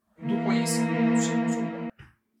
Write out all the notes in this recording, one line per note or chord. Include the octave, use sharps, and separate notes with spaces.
E3 A#3